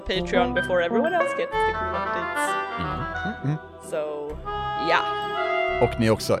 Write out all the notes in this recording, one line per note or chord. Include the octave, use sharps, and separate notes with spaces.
F3
B3
G6
A#3
G6
C#5
A4
A3
G3
A3
F4
D4
G4
A#3
F#3
E4
F#5
G#4
F#4 E5 F5